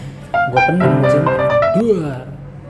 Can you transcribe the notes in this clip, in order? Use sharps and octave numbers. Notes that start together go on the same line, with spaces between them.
F5
G5
C2 C3 G3 E5
D5
C5
D5
D5
E5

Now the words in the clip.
gue pendem gue simpen. Duar.